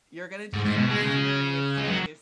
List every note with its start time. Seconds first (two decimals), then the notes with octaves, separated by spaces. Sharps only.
0.53 G#2
0.65 G#2
0.77 B2
0.90 G#3
1.02 C#3
1.77 G#3
1.88 F#3